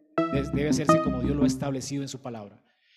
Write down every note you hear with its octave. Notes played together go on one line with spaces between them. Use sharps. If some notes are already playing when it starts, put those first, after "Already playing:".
E3 E5
C2
C2
C3
E3 D#5
C2
C2
C3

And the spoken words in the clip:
debe hacerse como Dios lo ha establecido en su palabra.